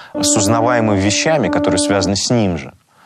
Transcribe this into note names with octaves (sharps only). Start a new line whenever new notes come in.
D4
D4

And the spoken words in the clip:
с узнаваемыми вещами, которые связаны с ним же,